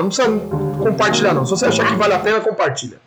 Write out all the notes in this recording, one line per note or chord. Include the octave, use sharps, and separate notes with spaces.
E1
D#2 D3 G3
C3
D#3 F#3 A#3
A1
A2 E3 G3 A#3
E1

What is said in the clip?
Não precisa compartilhar, não. Se você achar que vale a pena, compartilha.